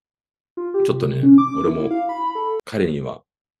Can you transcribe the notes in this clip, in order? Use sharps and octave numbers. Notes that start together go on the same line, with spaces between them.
F4
G4
C3
C#4
D6
E4
F5
B5
A4